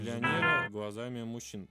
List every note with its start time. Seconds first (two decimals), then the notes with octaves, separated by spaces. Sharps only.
0.24 E2 B2 F#3 E4
0.42 F4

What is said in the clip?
миллионера глазами мужчин.